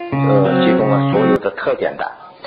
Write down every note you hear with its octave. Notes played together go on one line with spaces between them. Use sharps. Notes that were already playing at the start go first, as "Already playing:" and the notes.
Already playing: F4
C#3
F#3 C4
C#3
F#3 C4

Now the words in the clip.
呃，集中了所有的特点的，